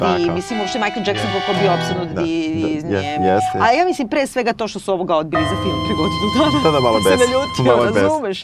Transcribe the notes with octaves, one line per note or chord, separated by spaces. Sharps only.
G4
E4 F#5
G4 C#5 D5 F#5
B2 E3 F#4
F#5
E2 G#2 E5 F5 C6 D#6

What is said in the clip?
Da, i kao- mislim uopšte Michael Jackson Je. koliko je bio opsednut Da, da, da, je- jeste. A ja mislim pre svega to što su ovoga odbili za film pre godinu dana. Da, da, malo pa se bes. naljutio, Malo bes. razumeš?